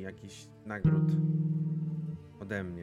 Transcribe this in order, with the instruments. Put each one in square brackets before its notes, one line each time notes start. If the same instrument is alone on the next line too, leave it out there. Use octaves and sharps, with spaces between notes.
[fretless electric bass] D#3 F3